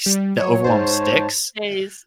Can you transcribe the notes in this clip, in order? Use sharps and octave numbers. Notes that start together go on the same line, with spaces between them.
G3
F#3 C#5
G#2 C5 C#5 A5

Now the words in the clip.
the overwhelm sticks. Stays.